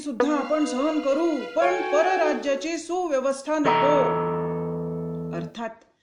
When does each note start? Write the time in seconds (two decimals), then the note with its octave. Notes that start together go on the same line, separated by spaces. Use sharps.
0.20 B3 B4 F5 F6
1.62 F#4 A4 C#5 G5 G#5
3.65 E2 A4 D#5 A#5